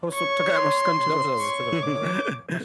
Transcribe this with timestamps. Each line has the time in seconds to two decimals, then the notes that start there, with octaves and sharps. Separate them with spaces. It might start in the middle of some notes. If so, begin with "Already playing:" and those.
0.14 C#5 C#6
0.57 C6
1.40 C#5 C#6
1.83 D6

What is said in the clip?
prostu czekałem aż skończysz. Dobrze, opis. dobrze, przepraszam. No, masz